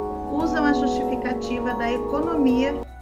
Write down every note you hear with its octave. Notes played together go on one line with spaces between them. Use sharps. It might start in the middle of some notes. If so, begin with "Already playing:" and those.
Already playing: G#2 G#3 F#4
C#4
B2
B2 F#4
G#3
B3
B2
A#2
G#3
C#4
A#2
D#3 F#4
G#3
B3
D#3
D#3
F#3
A#3
D#3